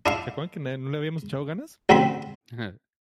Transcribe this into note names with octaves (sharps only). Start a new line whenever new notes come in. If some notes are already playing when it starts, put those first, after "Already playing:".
D4 E4 F5
A1 D2 D3 C4 B5